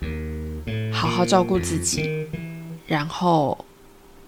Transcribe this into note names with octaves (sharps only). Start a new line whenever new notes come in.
D#2
A2
A#2
F2
D#3
E3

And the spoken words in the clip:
好好照顾自己，然后